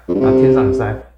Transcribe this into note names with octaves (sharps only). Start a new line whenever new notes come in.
F2
G2
C3